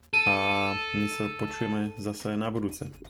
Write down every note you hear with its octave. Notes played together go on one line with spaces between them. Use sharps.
A4 D#7